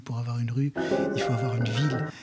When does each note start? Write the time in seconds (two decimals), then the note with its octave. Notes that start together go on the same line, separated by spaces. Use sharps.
0.76 F2 E3 F#3 E5 F#6
0.91 F3 G3 G#3 C4 C#4 G4
1.17 G4 D5 D#5 F5
1.57 F1 G#3 F#6
1.75 E6 G6 A#6
1.90 D3 D#3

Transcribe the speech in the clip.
Pour avoir une rue, il faut avoir une ville.